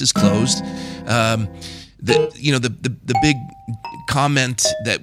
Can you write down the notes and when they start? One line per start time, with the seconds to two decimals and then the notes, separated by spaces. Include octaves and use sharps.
0.16 F2 E3 G3 G#3 C4
2.08 D#3 E4 A4 A#4 G#5
3.15 G5
3.85 A#5
4.65 D#5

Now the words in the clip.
is closed, um, the you know the, the the big comment that